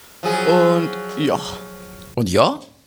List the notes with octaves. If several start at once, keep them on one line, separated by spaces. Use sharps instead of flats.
F3 F#3 G#4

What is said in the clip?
Und ja, Und ja,